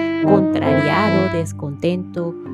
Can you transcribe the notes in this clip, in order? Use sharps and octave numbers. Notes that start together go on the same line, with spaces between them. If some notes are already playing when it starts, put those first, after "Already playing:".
Already playing: E4
D#3 G3 C4 D#4
D#3 A3 C4 E4
E3 A3 C4